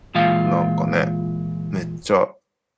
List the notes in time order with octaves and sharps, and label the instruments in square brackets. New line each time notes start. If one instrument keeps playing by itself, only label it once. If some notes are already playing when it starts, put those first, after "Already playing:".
[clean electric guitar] A#2 E3 G#3 F4 F5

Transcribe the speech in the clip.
なんかね、めっちゃ